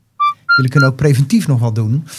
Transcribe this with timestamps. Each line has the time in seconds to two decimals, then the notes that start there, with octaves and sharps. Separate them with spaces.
0.20 D6
0.49 F6
0.77 F6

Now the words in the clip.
Jullie kunnen ook preventief nog wat doen.